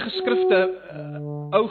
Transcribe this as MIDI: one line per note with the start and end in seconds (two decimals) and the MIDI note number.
0.15 0.71 66
0.91 1.56 50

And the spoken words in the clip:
geskrifte uh, ou